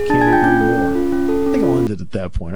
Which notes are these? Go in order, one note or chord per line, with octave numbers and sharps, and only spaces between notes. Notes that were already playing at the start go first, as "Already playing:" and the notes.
Already playing: G#4
D4 A5 A6
G#5 G#6
F4
G5 G6
C#4 G5 G6
A4
C#4
F4
C#4
A4
C#4
F4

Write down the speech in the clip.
Can't agree more. I think I'll end it at that point.